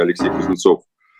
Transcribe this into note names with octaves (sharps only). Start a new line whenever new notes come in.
E2 C#3 G3 B3 D#4